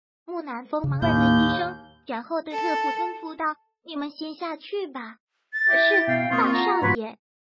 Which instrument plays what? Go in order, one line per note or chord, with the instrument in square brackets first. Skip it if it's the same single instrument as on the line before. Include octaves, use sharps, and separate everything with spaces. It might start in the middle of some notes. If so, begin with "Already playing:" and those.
[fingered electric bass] C#3
[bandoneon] D#2 G6 [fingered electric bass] A2 A#3
[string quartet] A4
[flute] A6
[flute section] E4 E5 [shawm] G4
[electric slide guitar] B2 [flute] F5 [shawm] G5
[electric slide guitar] A#3 C4 [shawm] F4 [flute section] D#5 C6 D#6 [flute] C#6
[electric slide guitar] F4 A4 [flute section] F#5 [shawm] A#5
[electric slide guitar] G#2 B2 F3 [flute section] F#4 C6 [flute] B4 [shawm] C#5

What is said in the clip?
木南风忙问了一声，然后对特护吩咐道：“你们先下去吧。”是大少爷。